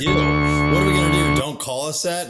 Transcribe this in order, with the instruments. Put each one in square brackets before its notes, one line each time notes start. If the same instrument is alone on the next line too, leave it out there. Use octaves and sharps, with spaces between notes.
[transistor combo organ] D2 C#6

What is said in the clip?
we do? What are we gonna do? Don't call us that.